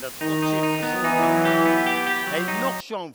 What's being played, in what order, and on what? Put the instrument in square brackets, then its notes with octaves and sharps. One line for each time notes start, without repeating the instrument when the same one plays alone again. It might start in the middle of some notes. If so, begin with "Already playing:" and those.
[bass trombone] D#3 [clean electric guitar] D#4
[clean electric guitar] D#4
D#4
B3
[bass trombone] E3 [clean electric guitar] D#4
[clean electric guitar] F#3
G4
B3
G4
G4
F#3
D#4